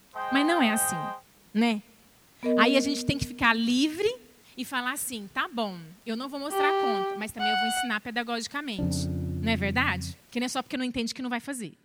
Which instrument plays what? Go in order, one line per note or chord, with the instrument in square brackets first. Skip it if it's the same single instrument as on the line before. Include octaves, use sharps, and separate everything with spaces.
[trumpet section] G#3 C5 D#5 G5
[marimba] B3 A#4 D#5
[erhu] G4
F#5
[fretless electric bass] F2 C#3 F3 D4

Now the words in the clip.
Mas não é assim, né? Aí a gente tem que ficar livre e falar assim: tá bom, eu não vou mostrar a conta, mas também eu vou ensinar pedagogicamente. Não é verdade? Que não é só porque não entende que não vai fazer.